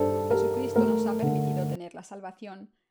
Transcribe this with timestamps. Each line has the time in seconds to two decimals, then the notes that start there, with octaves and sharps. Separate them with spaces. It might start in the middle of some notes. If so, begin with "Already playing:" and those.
Already playing: G2 D4 A4 C5
0.30 G3 A#4
0.76 A3 A#4
1.22 D3